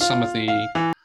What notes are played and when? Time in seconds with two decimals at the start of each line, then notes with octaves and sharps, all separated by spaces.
0.01 F4
0.48 F5
0.75 E3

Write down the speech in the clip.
some of the